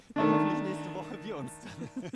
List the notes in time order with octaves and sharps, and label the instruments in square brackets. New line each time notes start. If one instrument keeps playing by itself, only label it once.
[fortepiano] D#3 A3 D4